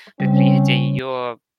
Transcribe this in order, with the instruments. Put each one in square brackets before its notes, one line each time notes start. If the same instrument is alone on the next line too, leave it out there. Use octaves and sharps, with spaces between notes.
[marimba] C#3 G3 [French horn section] C4 C#4